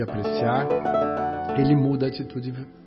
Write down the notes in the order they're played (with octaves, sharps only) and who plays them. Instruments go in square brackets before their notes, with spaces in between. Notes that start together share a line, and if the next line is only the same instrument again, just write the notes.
[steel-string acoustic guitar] D2
A3
D3
D2
D2 B4
A3 F#5
E5
D3
D2 F#5
D2
A3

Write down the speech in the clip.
apreciar, ele muda a atitude